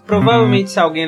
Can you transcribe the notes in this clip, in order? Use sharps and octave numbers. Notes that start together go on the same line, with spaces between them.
F#2
C3
B2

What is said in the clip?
provavelmente se alguém